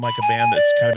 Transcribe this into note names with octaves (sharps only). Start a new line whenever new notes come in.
B5
G#5
G#5
D5